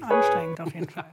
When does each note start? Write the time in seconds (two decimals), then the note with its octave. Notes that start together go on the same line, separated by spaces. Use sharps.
0.10 G#4 B4 C#5